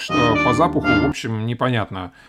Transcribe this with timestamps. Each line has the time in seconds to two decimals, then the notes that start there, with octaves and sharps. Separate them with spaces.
0.09 D#2 D#3 G3 D4 F4 D#5
0.35 D5
0.84 D#2 D#3 G3 D4 F4 F5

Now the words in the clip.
что по запаху, в общем, непонятно